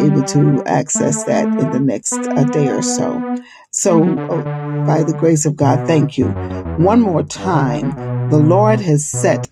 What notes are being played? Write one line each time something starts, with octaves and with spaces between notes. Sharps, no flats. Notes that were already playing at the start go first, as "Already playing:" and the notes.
Already playing: G3
A3
B3
A3
F#3
D3
D3
D3
B2
G2
F#2
F#2
E2
F#2
G2
C#3
D3
C#3
B2
B2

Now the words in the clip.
able to access that in the next uh, day or so. So, uh, by the grace of God, thank you. One more time, the Lord has set